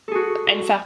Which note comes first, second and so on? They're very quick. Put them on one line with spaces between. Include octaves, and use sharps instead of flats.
A4 G#4 F#4